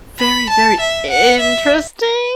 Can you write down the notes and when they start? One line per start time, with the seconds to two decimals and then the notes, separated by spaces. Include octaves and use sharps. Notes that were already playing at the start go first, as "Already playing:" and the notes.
0.19 B5
0.49 A5
0.80 E5
1.10 F#5
1.40 E5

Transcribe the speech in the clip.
very, very interesting